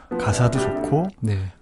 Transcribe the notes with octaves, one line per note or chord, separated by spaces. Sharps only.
F3 B3
C2
C3 G3 D4 G4
D2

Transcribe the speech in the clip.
가사도 좋고 네.